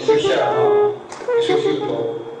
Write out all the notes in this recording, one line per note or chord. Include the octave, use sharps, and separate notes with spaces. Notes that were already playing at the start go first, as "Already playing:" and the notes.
A4
G4
G#4
A4
G#4
B4
A#4
F#4
G4
G#4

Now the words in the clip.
そしたらまあそうすると